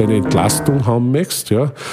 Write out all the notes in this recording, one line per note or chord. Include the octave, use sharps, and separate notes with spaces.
C3
D#3
D2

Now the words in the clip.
eine Entlastung haben möchtest, ja,